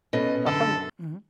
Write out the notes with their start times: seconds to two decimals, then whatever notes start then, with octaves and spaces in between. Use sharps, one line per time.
0.13 B2 A3 B3 C#4 D#5
0.46 F#2 D3 A4